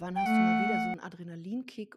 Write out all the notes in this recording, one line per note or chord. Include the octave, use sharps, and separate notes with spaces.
G5
A3 F#5